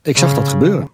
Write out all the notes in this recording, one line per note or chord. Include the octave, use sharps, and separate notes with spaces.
C#3